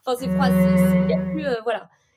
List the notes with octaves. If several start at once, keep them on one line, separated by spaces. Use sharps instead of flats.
E2 F#3